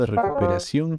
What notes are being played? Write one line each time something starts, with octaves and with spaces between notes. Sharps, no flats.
A#3
G3
D3
C#4
F3